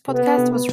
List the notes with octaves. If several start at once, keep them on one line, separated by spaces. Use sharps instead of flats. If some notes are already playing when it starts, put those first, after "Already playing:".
B3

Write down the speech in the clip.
podcast was